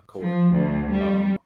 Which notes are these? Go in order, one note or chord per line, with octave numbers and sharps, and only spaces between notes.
F3
D2
G3